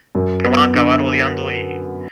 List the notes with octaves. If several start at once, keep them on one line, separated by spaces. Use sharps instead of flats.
F#2
B3
D3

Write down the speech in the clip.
nos van a acabar odiando y,